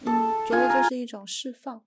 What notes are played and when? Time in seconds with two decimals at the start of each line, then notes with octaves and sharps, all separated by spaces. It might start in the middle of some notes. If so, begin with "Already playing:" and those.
0.07 A4
0.52 F4 G#5
0.70 A#4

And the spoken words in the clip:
嗯，觉得就是一种释放。